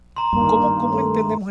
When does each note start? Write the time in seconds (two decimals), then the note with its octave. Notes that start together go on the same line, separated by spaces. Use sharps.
0.16 A#5 C6
0.33 G2 D#3 A#3
0.92 A3